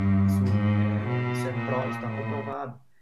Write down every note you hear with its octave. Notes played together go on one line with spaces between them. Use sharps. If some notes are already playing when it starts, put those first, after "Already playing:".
Already playing: G2
G#2
B2
A#2
A2